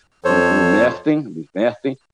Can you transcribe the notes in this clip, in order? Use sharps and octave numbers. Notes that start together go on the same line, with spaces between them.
F2 F3 A4 C5 C#5